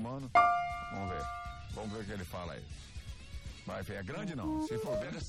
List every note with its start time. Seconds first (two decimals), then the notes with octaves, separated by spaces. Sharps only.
0.35 F5 D6
4.11 D#3
4.43 D#4
4.69 A4
4.87 D#5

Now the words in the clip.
humano. Vamos ver. Vamos ver o que ele fala aí. Vai, é grande não? Se for Pega grande.